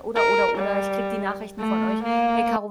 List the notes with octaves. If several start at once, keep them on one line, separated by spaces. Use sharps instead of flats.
A#4
G3
A3
A#3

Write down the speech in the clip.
oder oder oder ich kriege die Nachrichten von euch, hey Caro,